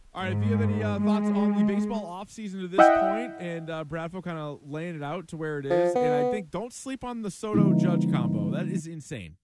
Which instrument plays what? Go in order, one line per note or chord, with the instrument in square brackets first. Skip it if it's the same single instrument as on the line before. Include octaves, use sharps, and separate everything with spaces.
[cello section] G#2
G#3
[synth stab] E4 D#5 E5 F#5 G5
[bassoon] F3
B3
[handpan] D3 F3 G#3 B3 D#4 E4